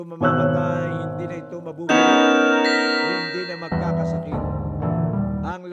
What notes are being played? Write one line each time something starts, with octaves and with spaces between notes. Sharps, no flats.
G#1 B2 C#5 E6 F#6
B3 C#4 D#4 A#4 G6 E7 F7
A#6 B6
E2 G2
A#1 D#2 G#2 D3
F#2 A#2 D3 E3
D#1 G3